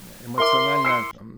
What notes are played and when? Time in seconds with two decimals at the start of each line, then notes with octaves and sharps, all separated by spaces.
0.38 A#4 E5 C6 D6
0.85 E6 C7 C#7